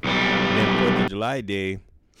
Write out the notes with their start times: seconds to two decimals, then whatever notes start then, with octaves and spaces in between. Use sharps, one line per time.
0.04 B1 G3